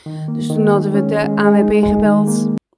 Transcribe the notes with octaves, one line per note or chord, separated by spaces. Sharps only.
D#3
A#3
D#3
G#3
C#4
G#3
G#3
D#4
G#3
D#3
A#3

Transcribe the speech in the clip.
Dus toen hadden we de ANWB gebeld